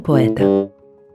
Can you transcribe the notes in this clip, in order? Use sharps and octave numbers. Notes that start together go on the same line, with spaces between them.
A2
G2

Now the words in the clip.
poeta.